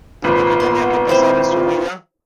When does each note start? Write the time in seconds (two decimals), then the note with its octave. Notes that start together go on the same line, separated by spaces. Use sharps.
0.24 G#1 A#2 F3 B4
0.60 B3 C6
1.09 C4 E4 C5
1.48 D3 F4